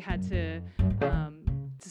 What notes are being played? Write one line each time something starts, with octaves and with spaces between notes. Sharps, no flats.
F#2
F2
F#2
G#2
C#3
D#3
C#3